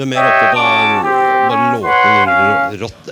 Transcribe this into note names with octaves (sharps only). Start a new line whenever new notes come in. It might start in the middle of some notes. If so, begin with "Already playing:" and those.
G4 C#5 D#5 E5 G5
G#3 C#4 F#4 A5 D6
C4 G4
C#4
B4 C#5 F#5 C6
C#4 F5